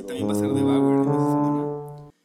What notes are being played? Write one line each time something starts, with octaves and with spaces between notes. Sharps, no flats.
G#2
C#3
D3